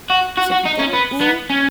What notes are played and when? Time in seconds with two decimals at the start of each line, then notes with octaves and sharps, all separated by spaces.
0.10 F#4
0.37 F#4
0.51 F#4
0.65 D#4
0.79 C#4
0.93 B3
1.21 B3
1.50 C#4